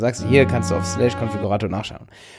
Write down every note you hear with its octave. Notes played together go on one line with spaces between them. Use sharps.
F#2 F3 A3 C#4 D4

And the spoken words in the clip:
sagst du, hier kannst du auf Slash Konfigurator nachschauen.